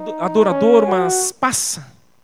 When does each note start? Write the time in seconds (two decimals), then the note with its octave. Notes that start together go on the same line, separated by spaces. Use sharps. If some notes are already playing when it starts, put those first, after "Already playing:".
Already playing: D#4
0.50 C#4
0.87 F#4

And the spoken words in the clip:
adorador, mas passa.